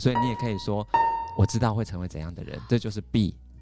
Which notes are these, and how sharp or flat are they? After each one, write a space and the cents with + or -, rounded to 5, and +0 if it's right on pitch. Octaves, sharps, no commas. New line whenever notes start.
A#5 +40
A#5 -35